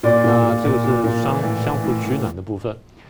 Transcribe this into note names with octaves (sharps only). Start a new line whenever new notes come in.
A#2 D5
A#2
A#2
A#2
A#2
A#2
E3
A2
E3
A2
A2